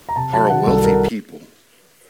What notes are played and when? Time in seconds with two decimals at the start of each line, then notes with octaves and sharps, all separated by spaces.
0.09 A#5
0.16 C3 A5
0.33 F#3 A5
0.50 D#3 F#5
0.67 C2 A4
0.83 C3 A#4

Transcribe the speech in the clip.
are a wealthy people.